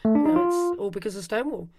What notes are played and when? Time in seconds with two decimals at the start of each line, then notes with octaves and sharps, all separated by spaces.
0.05 A3
0.15 D4
0.26 D#4
0.36 F4